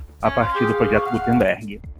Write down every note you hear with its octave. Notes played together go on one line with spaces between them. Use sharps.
C#4
F5 C6
G4 G#4
F5
C#6
F5 F#5